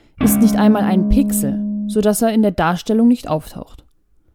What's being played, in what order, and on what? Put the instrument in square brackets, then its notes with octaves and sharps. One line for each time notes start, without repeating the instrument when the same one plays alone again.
[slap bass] G#3 A#3 C#4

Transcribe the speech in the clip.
ist nicht einmal ein Pixel, so dass er in der Darstellung nicht auftaucht.